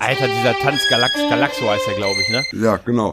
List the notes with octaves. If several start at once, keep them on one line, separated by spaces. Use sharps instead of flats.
G4
G#6
D4
C5
C7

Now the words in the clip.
Alter, dieser Tanz Galax Galaxo heißt er, glaube ich, ne? Ja, genau.